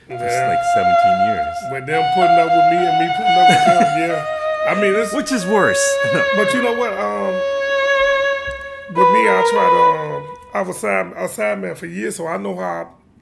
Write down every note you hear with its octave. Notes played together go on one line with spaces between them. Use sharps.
F5
F#5
F5
F5
F#5
F#5
F5
D#5
C#5
C#5
B4
A#4
B4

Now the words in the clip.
Yeah. like 17 years. With them putting up with me and me putting up with them, yeah. I mean, it's Which is worse? No. But you know what? Um, with me, I try to. Um, I was a side, a side man for years, so I know how